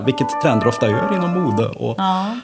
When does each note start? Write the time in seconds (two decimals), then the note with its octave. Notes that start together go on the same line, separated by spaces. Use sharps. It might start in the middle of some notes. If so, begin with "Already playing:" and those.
0.04 D4
0.20 B4
0.32 D5
0.47 E5
0.62 D5
0.78 A5
0.93 C#4
1.07 D5
1.19 F4
1.32 D4
1.44 D5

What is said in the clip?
Vilket trender ofta gör inom mode och Ja.